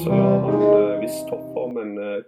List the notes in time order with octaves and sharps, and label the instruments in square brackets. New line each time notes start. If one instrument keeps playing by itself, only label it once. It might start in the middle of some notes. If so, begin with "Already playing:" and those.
Already playing: [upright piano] E2 F3
[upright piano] C3 [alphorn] G3
[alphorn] G#3 [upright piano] D#4